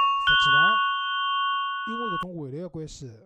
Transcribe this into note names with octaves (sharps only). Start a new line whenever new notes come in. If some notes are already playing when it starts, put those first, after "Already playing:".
Already playing: C#6 F7
F#6 G7
F#6